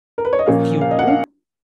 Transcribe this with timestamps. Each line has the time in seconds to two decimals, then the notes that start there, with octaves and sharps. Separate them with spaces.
0.18 A#4
0.25 B4
0.33 C#5
0.39 D#5
0.46 A#2 F3 A#3 C#4 F5
0.81 F5
0.91 D#5
0.99 F#5
1.08 F5